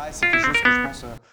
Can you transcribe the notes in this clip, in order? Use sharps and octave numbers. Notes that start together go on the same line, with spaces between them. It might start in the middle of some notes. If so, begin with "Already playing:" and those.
F4
E4
C4
A#4
B3